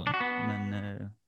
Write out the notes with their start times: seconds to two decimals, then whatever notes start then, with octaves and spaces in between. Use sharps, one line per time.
0.07 D4
0.14 F#4
0.21 B3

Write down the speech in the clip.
Nej. Men eh,